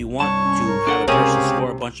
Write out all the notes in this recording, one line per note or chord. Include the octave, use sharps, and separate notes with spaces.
C2 G2 C#5 A5 C#6
C#4
A#4
D4 A4 F#5
C#2 C3 C4 C#4 G4 G#4 C#5 F5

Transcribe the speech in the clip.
you want to have a person score a bunch